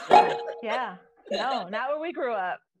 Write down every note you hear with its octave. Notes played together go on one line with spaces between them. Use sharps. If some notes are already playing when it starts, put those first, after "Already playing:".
A#4 F#5 G#5